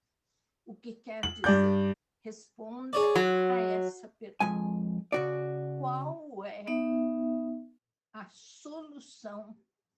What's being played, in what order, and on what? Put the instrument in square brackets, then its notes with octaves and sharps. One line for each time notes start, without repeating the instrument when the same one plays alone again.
[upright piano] F#7
G2 D5 G6
[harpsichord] G#4 C#5 D5
[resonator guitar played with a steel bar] F#3 [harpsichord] C6
[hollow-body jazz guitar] F2 G#3 G#5
C#3 F#4 D5
[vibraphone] B3 D#4 E5